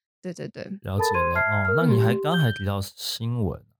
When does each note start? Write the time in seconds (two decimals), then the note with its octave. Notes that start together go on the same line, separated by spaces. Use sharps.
0.98 A4 A#4 A5 B5 A6
1.14 C5 C6 G#6 D#7
1.35 E5 A5 F6 G#6 C7
1.65 A#4 F6
1.89 G4 C6
2.32 G6 G7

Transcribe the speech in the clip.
对对对，了解了哦。那你还刚还提到新闻。